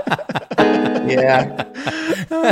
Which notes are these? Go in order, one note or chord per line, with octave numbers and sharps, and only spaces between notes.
G#3 B3 D#4 G#4 A4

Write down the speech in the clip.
Yeah.